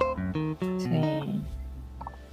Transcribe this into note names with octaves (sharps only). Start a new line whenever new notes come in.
C5
F#2
D#3
F#3
B2
D#4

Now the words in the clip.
Sí.